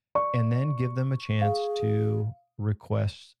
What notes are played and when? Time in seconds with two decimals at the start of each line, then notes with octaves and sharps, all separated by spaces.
0.15 D5 C#6
1.42 G#4 F5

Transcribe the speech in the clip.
and then give them a chance to request